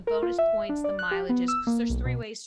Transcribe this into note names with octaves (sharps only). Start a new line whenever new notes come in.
A#4
F4
E5
D4
D5
F#6
G4
B3
E6
A#3
B1
B2